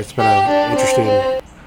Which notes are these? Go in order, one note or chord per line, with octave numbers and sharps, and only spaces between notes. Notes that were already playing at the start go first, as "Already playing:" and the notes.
G4
D4
C4
C4